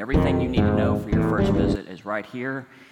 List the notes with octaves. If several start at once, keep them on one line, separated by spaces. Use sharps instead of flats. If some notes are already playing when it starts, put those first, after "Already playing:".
B1 F2 D#3
F#1 F2 G#2
E2 A2
D1 G#2 G3
E1 A1 E2 G2